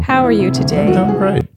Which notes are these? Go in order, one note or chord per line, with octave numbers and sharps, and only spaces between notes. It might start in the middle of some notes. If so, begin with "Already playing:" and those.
E1
E3 E4
C3
D2
E1
E3 F#4
C#3
G#4